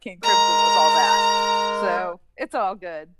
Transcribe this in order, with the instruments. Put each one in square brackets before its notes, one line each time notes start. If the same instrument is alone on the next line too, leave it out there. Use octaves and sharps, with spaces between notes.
[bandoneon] G#3 A#4 [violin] A#5